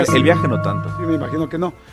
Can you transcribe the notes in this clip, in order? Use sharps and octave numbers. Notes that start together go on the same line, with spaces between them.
G#2 D#3 E3 D#5 C#6 F6